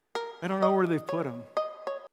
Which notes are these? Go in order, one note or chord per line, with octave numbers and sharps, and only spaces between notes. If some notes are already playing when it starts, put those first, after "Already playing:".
A#4
D#5
C#5
D#5
C#5